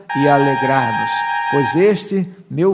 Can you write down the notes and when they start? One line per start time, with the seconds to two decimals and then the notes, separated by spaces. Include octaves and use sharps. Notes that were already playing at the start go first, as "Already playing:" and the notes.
0.09 G5 G#5 A#5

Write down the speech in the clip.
e alegrar-nos, pois este meu